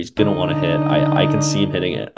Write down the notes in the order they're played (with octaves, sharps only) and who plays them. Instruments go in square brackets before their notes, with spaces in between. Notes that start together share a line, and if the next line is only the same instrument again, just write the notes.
[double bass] D3 D#4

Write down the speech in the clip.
He's gonna want to hit. I I can see him hitting it.